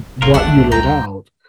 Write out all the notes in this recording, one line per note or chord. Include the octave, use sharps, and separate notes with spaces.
D1 B1 A2 A#3 F4 A#4
F#1 C#2 F#3 A3 D4 F#5 A5
B1 A2
D#2 G3 G5 A#5